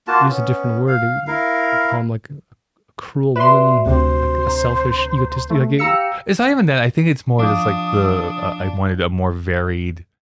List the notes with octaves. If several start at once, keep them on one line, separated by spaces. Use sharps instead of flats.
A#3 F4 F#4 A5
B3 C#4
F5
E4 A#4 F5
F#4 B4 D5 E5 C6
D2 C3 F#4 C5
A#5 C6
A3
G4 F5 A#5 E6 C#7
F3 D4 F5 D6 D#6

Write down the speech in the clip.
used a different word. We we call them like a, a cruel woman, like a selfish, egotistic. Like it, It's not even that. I think it's more just like the uh, I wanted a more varied